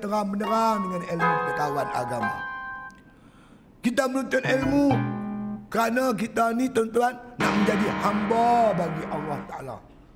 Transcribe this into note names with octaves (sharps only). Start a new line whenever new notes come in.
A#5 C#6
B3 G#4 C5 G#5
G5 C6
C#3 D4
G#1 E4 F#6
B2 G#3 G5
C#2 F#2 D#3 G3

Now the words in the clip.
terang menerang dengan ilmu pengetahuan agama. Kita menuntut ilmu kerana kita ni tuan-tuan nak menjadi hamba bagi Allah Ta'ala.